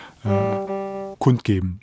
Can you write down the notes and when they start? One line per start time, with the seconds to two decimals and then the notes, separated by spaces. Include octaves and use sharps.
0.27 G3
0.68 G3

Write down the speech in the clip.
äh, kundgeben.